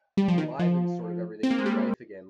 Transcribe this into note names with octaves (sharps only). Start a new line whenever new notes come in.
G3
F3
D#3
F3
C4
A#3
G#3
G3